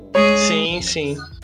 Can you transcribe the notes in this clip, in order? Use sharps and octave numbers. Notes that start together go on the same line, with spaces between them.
G#3 G#4 C#5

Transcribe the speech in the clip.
Sim, sim.